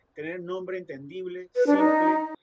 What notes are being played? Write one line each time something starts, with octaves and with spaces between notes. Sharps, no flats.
B4
D4
D#4